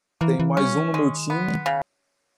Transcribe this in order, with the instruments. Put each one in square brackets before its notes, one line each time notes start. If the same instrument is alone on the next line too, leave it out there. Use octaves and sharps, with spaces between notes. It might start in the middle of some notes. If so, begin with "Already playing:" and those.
[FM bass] E3 [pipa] A#3
[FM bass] E3
[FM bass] G3 [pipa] C#4
[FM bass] E3
[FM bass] D#3 [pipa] G#3
[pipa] B3
C#3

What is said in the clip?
Tem mais um no meu time.